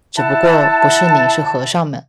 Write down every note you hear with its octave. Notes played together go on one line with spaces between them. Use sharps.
E4 E5 F#5 A5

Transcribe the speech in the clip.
只不过不是你是和尚们。